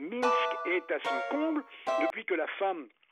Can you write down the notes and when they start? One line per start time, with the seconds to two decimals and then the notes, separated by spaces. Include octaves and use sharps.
0.22 B4 E5 A5 D6
1.04 A#4 C#5 F5
1.87 G4 C5 E5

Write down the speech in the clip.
Minsk est à son comble depuis que la femme